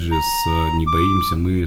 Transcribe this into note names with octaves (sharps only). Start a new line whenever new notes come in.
A#5
D6